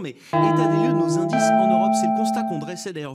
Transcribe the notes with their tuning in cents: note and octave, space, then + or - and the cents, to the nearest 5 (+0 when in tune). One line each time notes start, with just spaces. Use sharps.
D#3 +0 E4 +40 G5 +35
A3 +0 E5 +0 G5 +0